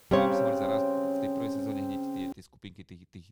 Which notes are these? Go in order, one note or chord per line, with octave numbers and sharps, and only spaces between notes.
C#3 G3 C4 C#5 A#5